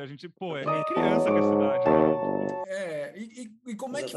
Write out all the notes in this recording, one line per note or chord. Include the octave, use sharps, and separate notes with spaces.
D5 D#5 A#5
E2 F#3 A5
G#2 C#5 D6
D#2 A5 C#6
G1